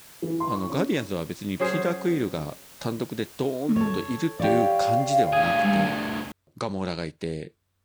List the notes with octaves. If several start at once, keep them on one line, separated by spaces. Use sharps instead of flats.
E3
C6
C#6
C#4
F#3 C#4 G#4 C5
A4 C#5
G4 C#5 D5 F5
D2 G#4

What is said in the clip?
あの、ガーディアンズは別にピーター・クイルが単独でドーンといるという感じではなくて、ガモーラがいて、